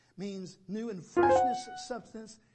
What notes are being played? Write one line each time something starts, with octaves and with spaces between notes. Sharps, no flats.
F4
G#5
C5
F#5